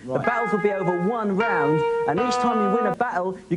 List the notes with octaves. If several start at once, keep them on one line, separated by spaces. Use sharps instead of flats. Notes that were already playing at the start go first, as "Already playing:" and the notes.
G#4
A#4
B3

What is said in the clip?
Right. The battles will be over one round, and each time you win a battle, you